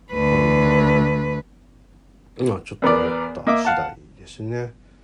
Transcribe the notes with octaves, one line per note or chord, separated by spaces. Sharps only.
D2 B4
E2 B3 A#4 D5
A#3 D#5 E5 D6
F5 F#5 A5